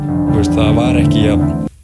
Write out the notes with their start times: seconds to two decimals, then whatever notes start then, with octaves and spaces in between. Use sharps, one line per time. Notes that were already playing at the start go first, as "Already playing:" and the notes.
Already playing: D3 G3
0.08 F1
0.26 E2 D3 G3
0.46 E2
0.64 D3 A3 C4 E4
0.83 E2
1.02 D3 A3 C4 E4
1.20 E2
1.39 D3 A3 C4 E4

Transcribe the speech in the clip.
Veist, það var ekki jafn,